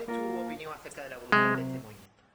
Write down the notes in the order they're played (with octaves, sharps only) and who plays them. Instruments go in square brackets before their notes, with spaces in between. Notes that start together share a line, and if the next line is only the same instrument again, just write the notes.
[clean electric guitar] A#3 F4 A#4
[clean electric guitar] C3 F#3 C4 [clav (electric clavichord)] G#3